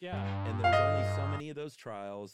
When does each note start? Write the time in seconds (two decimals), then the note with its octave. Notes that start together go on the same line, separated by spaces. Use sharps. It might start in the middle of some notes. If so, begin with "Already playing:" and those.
0.13 G2
0.64 F2 F5
0.73 G2 D#5